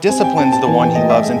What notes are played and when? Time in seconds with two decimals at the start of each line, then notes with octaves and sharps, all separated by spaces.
0.09 C4 G#5
0.24 G5
0.38 C4 A5
0.52 A5
0.67 E3 G#5
0.81 G5
0.95 A3 D#5
1.10 E5
1.24 G#3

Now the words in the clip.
disciplines the one he loves and